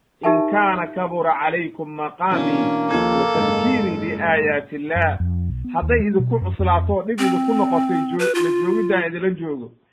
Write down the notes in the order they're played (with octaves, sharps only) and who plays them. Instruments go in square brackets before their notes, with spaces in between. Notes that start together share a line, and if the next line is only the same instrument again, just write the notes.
[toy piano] D#4 G4 A#4 E5 G#5 A5
[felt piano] B2 E3 [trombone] A#3 [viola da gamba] C#4 D4
[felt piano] D#2 F3 G#6 [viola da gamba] A4
[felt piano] F#1 G#2
[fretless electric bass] F#2
F2
B1
B3
D#2
G#3
B2
F#2
F2
[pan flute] C4
B4
F4